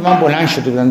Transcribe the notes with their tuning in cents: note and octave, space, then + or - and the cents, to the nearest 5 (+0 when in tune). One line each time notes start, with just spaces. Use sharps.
F4 +0 F#5 -15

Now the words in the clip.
من بلند شده بودم